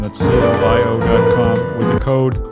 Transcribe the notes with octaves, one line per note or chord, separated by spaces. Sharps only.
F#2 D3 G#3 B3 A#4
B4
D5
D5
B4
F#2 F3 A#3 A#4
B4
B4
B4
F3 G#3 B3